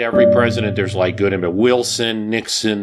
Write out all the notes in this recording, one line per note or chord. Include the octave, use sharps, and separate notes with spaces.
G2 A#2 D5